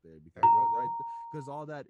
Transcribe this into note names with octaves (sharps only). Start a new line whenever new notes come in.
A#5